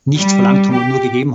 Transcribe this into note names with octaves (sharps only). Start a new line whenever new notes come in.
G3
G4